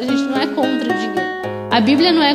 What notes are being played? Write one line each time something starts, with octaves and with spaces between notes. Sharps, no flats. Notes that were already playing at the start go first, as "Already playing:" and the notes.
C#4
G#3
D#4
F#4
F#4
G#2
A3
F#2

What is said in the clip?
A gente não é contra dinheiro. A Bíblia não é